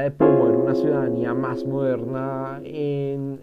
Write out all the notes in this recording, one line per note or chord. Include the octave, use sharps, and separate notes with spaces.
C4 E4 F4 G#4 C5 C#5